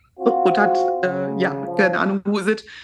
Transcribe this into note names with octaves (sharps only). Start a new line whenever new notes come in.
C4 F4 F#4
C#3
F3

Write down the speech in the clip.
Und hat, äh, ja, keine Ahnung, wo ist